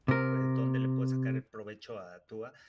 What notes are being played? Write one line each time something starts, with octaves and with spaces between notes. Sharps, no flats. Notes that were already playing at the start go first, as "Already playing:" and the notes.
C3 A#4